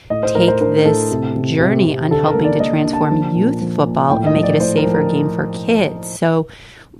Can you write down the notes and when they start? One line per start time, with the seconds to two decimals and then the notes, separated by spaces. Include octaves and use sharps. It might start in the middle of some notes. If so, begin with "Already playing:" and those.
0.10 A2 D#5
0.23 C5
0.35 A2 A#4
0.48 C5
0.60 D4 A#4
0.85 A2 A4
1.11 C3
1.35 C3
1.60 C3
1.85 C3
2.10 D3 A4
2.27 A#4
2.35 A#3
2.44 D5
2.60 A#3 D#5
2.85 D4
2.93 A5
3.11 F3
3.35 A#2
3.61 F3
3.85 A#2
4.10 A2 G5
4.26 D#5
4.35 F3
4.43 D5
4.60 A2 C5
4.77 A#4
4.85 F3
4.94 A#4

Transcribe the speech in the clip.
take this journey on helping to transform youth football and make it a safer game for kids. So,